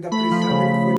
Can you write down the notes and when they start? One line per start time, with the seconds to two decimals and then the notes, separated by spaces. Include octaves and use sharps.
0.12 A3 B5
0.31 F3
0.42 B5
0.51 C#3
0.70 C#3